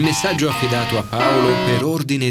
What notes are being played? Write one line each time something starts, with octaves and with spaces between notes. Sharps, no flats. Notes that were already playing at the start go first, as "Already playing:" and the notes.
G2
C3 A#3 D#6
C#3 D4 D#4 F4 G4 E5
F#3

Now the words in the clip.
messaggio affidato a Paolo per ordine